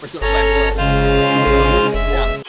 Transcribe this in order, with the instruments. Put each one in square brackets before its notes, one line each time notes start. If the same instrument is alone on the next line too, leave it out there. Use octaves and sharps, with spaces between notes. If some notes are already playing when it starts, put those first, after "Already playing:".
[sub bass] G1 [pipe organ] C#4 C#5 A#5 [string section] A4
[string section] C#3 G#3 [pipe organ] F4 C5 F5
[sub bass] A1
[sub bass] F1 [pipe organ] E5